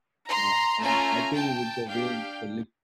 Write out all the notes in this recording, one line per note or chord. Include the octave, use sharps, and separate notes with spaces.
A#5 C6
A3 C#4 F4 G#5 A#5
G5 A5
D4 G4 F5 G5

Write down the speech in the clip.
Uh, and I think with the way the